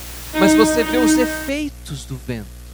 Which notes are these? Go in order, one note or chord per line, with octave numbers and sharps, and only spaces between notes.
D#4
D#4